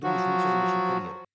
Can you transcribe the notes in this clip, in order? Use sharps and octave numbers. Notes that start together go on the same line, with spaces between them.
F3 F#3 F#4